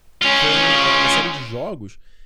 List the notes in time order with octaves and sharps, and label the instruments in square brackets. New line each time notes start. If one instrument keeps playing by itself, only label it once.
[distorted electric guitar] C#4 F4